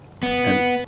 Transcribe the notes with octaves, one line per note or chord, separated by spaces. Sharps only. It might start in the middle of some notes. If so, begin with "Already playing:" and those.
B3